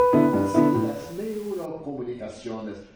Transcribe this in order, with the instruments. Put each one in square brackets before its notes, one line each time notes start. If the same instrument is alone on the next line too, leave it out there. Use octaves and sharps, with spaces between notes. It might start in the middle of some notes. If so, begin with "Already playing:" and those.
Already playing: [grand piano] B4
[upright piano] D3 B3 E4
G2
D3 B3 E4
A2